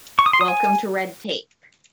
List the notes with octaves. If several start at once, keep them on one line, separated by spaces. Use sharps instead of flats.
C#6
D#6
C6
D#6
G#5